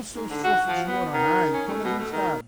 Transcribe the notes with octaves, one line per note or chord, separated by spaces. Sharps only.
G#2
D3
F#4
F3
B3
D#3
C#4
A3
B2
A3
D#3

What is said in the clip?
o seu esforço desmoronar, e quando a gente está